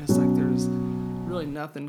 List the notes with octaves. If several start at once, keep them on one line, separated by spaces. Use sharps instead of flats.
B2 F#3 C#4